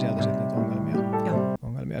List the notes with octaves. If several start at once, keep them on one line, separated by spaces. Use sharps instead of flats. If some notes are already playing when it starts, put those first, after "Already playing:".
Already playing: C3 G3 D#4
C3 G3
A2 G3
A2 G3 G4
A4
C3 G3 C5